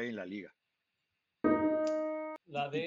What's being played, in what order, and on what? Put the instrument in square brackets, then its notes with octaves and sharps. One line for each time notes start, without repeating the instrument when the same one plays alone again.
[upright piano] D#4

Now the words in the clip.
hay en la liga. y,